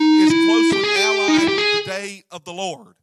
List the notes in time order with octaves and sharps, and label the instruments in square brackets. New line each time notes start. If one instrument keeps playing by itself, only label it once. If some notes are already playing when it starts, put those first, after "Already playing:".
Already playing: [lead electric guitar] D#4
E4
G4
G#4
G4
D#4
E4
G4
G#4